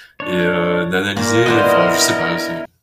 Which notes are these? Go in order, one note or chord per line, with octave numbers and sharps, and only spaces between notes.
D4 C#5
A#2 A#3 A#4
B3 D4 E4 C5 D#5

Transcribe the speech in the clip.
et euh, d'analyser. Enfin, je sais pas.